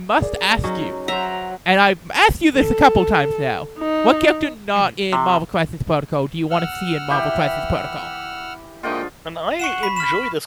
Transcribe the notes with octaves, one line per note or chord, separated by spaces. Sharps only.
G#4 A#4 D5
F#3 C#4 D#4
F#3 C5 E5 A#5
A4
D#4
C3
F#5 E6 F6
E3 G4 G5
G#2 D3 A#3 F4 D#5 G5
F#5 C#6 C7 E7
B5 B6
B5 F6 E7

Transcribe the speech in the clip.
must ask you, and I've asked you this a couple times now. What character not in Marvel Crisis Protocol do you want to see in Marvel Crisis Protocol? And I enjoy this